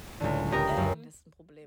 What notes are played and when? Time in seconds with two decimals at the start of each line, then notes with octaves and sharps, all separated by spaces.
0.20 C#2 A2 D3
0.52 B3 G4 A#4 D#5 G5 A#5
0.77 F#2